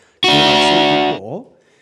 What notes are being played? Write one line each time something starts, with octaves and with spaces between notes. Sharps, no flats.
D4 F#4